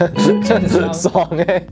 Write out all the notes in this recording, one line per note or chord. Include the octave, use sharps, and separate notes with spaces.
G#3 B4
F#2 C#5